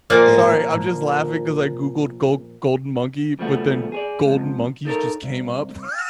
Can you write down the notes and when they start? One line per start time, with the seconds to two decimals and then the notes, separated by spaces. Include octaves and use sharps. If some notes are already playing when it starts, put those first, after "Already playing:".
0.10 A#2 F3 A#3 C5 F#5
3.39 C#3 F3 G3 A3 B3 F#4
3.92 G#4 C#5 D5
4.24 G#2 C3 F3
4.85 D#4 A4 A#4 C#5
5.22 C2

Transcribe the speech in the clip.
And- Sorry, I'm just laughing because I googled gold, Golden Monkey, but then Golden Monkeys just came up.